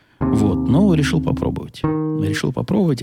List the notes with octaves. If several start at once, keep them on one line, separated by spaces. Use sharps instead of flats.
D#2 C3
D#3